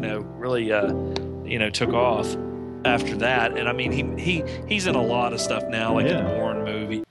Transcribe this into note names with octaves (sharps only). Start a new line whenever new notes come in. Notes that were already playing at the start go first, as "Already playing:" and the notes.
Already playing: C2 C3 F3
F1 F2 E3 G3 G4
E2 B2 G3 F4
G4
A4
D2 C3 G3
G4
A4
B4
E1 E2 B2 G3
C5
C2 B2 G3 D5
E5
D5
E5
D5
E5
C2 C3 E3 D5
C5
E5
D5
C5
A4
E4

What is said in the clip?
know really uh you know took off after that and i mean he he he's in a lot of stuff now like Yeah. the Bourne movie